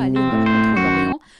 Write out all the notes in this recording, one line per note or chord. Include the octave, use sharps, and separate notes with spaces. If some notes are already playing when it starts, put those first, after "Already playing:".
Already playing: C3
C4
A2
C5
F#2 F#4